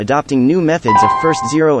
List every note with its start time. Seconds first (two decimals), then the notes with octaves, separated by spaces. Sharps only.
0.88 B5
0.95 G5
1.03 C6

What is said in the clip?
adopting new methods of first zero